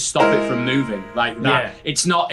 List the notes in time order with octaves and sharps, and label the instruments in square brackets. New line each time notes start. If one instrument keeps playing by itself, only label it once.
[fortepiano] G#3 E4 A#4 C5